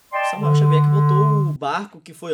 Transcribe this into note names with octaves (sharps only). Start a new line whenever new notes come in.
D5 D#5 G5 A5 C6
D3